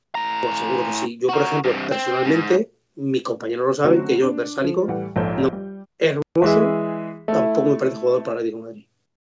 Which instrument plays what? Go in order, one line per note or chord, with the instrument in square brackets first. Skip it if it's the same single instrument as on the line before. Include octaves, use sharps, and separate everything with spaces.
[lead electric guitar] A2 A#5
F#4 A#4
G2 C3
C4
G#2
[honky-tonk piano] D3 F#3 A3 C4 C#4 F#4
D4
F3
A2 E3 G3 F#5
A#1 G#2 A4 C5 C#5 G6
G3
[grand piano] E3 G#3 G#4 E5
A3 E4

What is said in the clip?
Pues seguro que sí. Yo, por ejemplo, personalmente, mis compañeros lo saben, que yo, Versálico, no es hermoso, tampoco me parece jugador para el Atlético de Madrid.